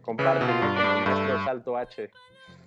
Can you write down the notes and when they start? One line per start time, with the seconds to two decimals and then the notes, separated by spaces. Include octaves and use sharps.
0.19 C#3 E3
0.41 B2
0.47 F4
0.62 G2
0.76 D4
0.84 G2
1.05 G2 A3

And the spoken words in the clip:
comparte, ¿no? Como el maestro Salto H.